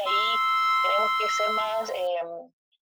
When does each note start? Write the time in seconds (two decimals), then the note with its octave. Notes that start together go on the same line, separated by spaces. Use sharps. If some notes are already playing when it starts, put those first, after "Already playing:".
0.06 C6 E6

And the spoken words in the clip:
ahí tenemos que ser más, em,